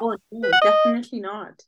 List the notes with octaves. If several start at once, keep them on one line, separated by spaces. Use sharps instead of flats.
B4
F#5
D#5